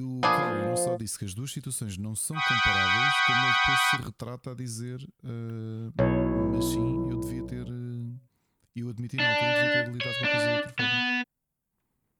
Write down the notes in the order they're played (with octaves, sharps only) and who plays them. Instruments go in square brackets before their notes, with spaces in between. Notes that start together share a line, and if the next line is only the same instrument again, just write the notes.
[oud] F3 A#3 [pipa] B3 D4 G#4
[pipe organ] F#5 G5 B5 C#6 D#6
[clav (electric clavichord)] B1 [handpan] B2 C#5 [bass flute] E4
[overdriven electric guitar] D4
C#5
D4
B3